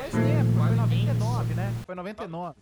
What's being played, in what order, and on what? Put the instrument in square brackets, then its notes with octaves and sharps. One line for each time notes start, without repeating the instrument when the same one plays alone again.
[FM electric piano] A#2 D#3 F3 A3